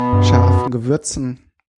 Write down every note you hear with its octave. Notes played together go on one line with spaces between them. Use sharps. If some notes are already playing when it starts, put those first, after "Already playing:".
Already playing: B2 B3
G2
F#2